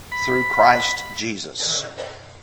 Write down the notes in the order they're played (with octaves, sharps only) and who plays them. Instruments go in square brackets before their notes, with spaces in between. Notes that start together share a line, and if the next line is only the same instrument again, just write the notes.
[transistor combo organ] B5